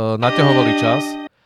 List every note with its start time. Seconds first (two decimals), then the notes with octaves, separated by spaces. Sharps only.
0.23 D4 G4 D#5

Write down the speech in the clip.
naťahovali čas